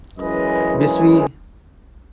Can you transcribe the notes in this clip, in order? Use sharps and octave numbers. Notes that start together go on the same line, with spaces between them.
F#2 C#3 E3 G#3 B4 D#5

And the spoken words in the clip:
ਬਿਸਵੀ।